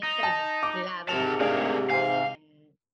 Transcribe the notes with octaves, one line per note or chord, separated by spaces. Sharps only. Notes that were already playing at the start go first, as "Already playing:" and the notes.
D#4
A5
D6
G#2 C3 A#4 A5 F7
A3 D4 G#4 A#4 F5
C5 F5 G#5